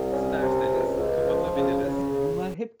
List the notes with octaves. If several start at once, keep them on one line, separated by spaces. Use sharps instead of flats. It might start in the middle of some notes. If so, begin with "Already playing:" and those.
Already playing: C2
C#4
C3
C#2
C#2
F3
C#3
C#3